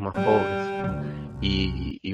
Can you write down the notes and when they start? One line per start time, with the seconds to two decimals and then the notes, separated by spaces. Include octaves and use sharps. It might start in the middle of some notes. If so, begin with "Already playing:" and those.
0.15 G3
0.89 D2
1.32 C2